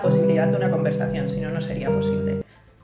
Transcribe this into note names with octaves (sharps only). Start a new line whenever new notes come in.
C2 C3 D#3 G3 B4
F#2 D3 G3 A#4